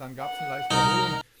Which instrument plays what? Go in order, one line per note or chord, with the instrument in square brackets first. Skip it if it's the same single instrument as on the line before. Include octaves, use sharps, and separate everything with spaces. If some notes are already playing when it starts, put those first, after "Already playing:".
[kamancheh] F#5
[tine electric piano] C2 [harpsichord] D#4 [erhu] A#4